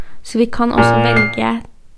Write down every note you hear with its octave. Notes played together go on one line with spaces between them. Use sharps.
A#2
C7